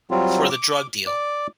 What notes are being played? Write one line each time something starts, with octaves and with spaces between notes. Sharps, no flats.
F#3 G3 C4 F4
D6
D5 D6